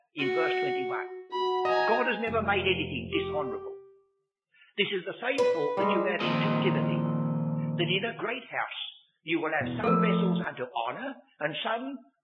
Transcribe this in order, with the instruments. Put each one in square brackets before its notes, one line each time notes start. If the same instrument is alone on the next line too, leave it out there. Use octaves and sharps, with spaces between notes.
[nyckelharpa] F#4
[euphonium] F#4 [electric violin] B5
[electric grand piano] D#5 [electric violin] G#5 A#5
[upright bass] F1
[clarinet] G4
[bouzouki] B4
[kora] G3 G#3
[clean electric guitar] A#2 D#3 F3 C4 D#5
[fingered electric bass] E2 B2
[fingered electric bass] F3 A3 [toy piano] A4 A#4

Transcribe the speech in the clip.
in verse 21. God has never made anything dishonorable. This is the same thought that you have in 2 Timothy. That in a great house you will have some vessels unto honour and some